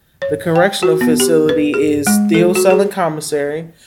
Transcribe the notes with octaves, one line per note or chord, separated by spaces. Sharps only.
C#5
G5
F#4
B3
G4
B4
G#4
G#3
A4
F#4
G#4